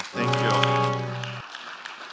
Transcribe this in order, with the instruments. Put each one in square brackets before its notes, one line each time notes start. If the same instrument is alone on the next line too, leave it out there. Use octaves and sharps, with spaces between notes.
[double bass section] B2 F#3 G3 [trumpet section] C#4 G#4